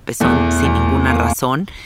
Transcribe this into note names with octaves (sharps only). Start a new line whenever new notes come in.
E2 A3
E2
A#3